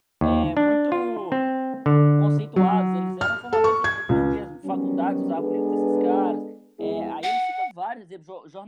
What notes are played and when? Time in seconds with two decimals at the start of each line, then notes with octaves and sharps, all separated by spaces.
0.21 D#2
0.57 D4
0.92 F4
1.32 C4
1.86 D3
2.56 F#3
3.21 F6
3.53 A4
3.64 C#6
3.84 G#6
4.09 C#2
4.65 D#3 F#3 G3 B3 C#4
5.37 G#3 B3 D4 G#4 A4 B4
6.80 F2 G#3 B3 E4 G#4
7.23 F#5